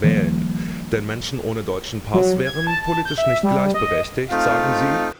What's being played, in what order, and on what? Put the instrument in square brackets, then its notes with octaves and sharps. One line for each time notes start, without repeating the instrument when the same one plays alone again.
[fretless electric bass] D#3 F3 G3 A#3
[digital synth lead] F#3
G#6
A5
A5
G6
E5
G3
D#5
[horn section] A3 C4 D#4 F4 F5